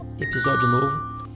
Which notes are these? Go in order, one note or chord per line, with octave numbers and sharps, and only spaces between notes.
A#6
F#6
D6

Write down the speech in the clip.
episódio novo,